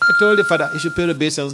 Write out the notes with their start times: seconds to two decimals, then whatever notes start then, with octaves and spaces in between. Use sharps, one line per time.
0.02 F6